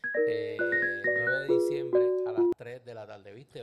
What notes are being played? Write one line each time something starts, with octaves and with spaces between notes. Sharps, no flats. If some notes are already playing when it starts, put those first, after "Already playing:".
G#6
D#4 A#4 D5 A#6
F4 B4 D5 F#6
A#6
G#6
F#4 B4 D5 A#6
A#6
F#6
F4 G#4 B4
F#4 D5
F4